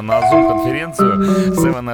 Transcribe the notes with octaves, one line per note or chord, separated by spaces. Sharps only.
E5
F#5
E4 E5
G3 G4
F#3 F#4
E3 E4